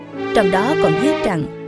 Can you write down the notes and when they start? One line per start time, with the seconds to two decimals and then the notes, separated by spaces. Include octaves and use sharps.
0.14 G4
0.57 G4
0.90 D#4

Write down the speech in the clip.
Trong đó còn viết rằng